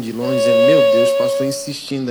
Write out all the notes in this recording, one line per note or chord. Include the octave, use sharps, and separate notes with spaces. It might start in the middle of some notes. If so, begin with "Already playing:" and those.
C#5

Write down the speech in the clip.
de longe dizendo: Meu Deus, pastor insistindo